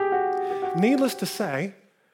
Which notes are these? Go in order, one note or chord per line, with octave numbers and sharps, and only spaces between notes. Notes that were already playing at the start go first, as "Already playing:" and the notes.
Already playing: G4 G#4
F#4
G4
F#4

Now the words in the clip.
Needless to say,